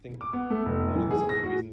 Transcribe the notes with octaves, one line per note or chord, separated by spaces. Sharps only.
D6
B3
A3
F1
E3
G#4
A#6
F#4